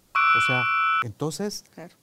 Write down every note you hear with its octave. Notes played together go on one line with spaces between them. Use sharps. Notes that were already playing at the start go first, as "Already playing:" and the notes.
C#6 D6 E6 F#6 D7